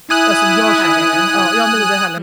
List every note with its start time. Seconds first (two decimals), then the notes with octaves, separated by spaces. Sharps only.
0.10 E4 G#5 D#6 F#6